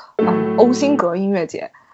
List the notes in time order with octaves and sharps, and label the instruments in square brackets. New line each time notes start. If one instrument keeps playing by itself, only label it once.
[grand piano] A2 F#3 A3 A4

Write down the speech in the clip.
嗯欧辛格音乐节，